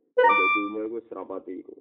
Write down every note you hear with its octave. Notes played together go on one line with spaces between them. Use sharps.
B4
A#5
D6